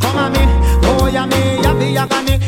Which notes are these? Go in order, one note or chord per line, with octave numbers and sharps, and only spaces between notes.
A#2 F3 C4 D#4 A#4 C#5
A#4
A#4
A#2 F#3 C#4 C5
G#2 F3 G#3 C4 A#4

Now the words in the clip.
Come on me, oh yeah me, ya be agony.